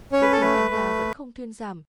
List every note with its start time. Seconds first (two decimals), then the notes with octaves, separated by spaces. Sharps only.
0.12 C#4 C#5
0.22 B4
0.32 A4
0.41 A3 B4
0.71 A3